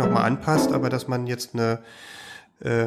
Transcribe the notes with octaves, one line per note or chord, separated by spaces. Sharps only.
F#3 G#3 B3 E5
F#3 C4 C#4 D#4 E4 A4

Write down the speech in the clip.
nochmal anpasst, aber dass man jetzt eine, äh,